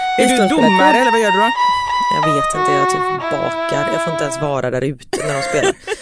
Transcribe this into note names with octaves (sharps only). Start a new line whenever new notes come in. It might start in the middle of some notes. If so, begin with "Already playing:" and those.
Already playing: F#5
A#5
A#5
B5
B5
D#5
F#4
E4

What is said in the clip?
Vi Är du domare eller vad gör du då? Jag vet inte, jag typ bakar. Jag får inte ens vara där ute när de spelar.